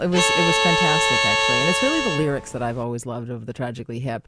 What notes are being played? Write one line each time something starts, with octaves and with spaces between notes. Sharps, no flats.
A4 C#5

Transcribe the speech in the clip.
It was. It was fantastic, actually. And it's really the lyrics that I've always loved of the Tragically Hip.